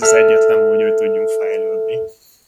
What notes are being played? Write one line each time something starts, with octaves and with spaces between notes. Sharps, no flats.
A4 E5 F6